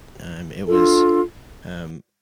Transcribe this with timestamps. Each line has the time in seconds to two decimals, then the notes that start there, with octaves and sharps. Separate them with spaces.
0.67 D4 F4 A4